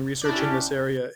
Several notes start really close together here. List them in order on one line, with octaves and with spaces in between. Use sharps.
D5 D4 E4 C#4 G4